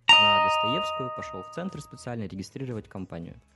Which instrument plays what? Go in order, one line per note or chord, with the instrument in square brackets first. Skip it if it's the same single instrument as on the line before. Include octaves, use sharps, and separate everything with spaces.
[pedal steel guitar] D#5 A#5